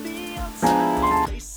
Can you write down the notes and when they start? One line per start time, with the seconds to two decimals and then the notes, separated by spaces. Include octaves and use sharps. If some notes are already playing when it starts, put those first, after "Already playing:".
Already playing: A3 D4
0.62 F3 G#3 B3 D4 G#5 A#5
1.02 C6
1.10 A5